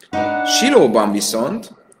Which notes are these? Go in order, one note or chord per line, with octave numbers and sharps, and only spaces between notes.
B3 D4 D#4 F#5